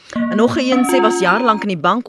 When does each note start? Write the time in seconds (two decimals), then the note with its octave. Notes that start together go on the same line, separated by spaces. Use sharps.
0.16 A#3
0.72 C#4
0.89 F4
1.26 A#5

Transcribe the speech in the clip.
En nog een sê was jaar lank in die bank.